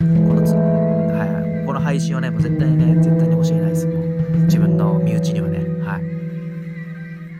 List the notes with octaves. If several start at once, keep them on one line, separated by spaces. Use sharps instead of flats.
E3
G#3
A3
G#3
E3
D#3
D#3
E3
D#3
E3
F#3